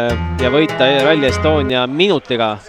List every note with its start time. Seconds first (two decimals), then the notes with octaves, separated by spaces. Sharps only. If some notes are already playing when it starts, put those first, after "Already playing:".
0.10 E2 F3
0.39 G#3
0.69 E3
0.99 G#3
1.28 F2 G#3